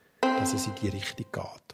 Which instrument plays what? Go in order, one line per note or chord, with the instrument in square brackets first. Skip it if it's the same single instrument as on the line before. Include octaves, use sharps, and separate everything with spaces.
[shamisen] C4